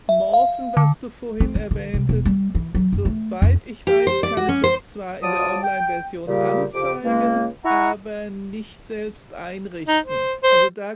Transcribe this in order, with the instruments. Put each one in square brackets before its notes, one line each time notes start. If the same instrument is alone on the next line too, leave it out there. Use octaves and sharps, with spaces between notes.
[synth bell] E5
F5
D3
[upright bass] C4
D#3
D3
C3
E1
G3
E3
F#3
F#2
A3
F2
[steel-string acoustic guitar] G4
C5
D5
F#4
C#4
C5
[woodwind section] F3 F#3 F4 D5 A5 D#6
G5
A#2 C#3 G3 G4
F2 C#3 G4 D6
C#2 G#3 A#3
E4 F#5 A#5 C#6
[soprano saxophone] D#4
C5
C5